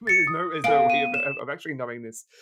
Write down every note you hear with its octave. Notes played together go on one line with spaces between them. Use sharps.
A6 C#7
D#6
B3 A4 F5 G#5 D7
D#7
E7